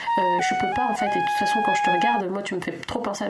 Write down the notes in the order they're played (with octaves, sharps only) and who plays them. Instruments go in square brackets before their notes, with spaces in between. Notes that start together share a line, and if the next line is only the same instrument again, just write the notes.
[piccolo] A#5
F#5
G#5
F#5
G#5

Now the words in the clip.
Euh, je peux pas en fait. Et de toute façon, quand je te regarde, moi, tu me fais trop penser à